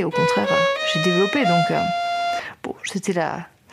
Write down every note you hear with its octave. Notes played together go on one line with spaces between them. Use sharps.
B4
C#5
D#5
F5
F5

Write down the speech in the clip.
Et au contraire, j'ai développé. Donc, bon, c'était la,